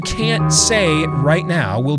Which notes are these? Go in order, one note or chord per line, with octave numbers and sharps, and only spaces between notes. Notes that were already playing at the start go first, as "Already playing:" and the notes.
F#3 C#6
D#3
D#2 D#6
D#2
F#3 C#6
D#6
D#3 C#6
D#2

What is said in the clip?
can't say right now will